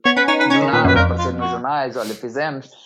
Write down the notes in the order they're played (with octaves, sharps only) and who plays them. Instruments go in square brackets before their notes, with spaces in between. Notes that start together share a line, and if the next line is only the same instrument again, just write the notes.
[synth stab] B3 [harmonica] C#5
[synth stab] C#4 [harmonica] B4
[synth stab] D#4 [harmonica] C#5
[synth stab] D#4 [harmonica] B4
[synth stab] C#4 [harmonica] C#5
[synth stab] D#3
[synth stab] A#2 [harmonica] B4
[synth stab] F#2 [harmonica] B4
[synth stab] F2 [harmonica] A#4
[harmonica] F4
F#4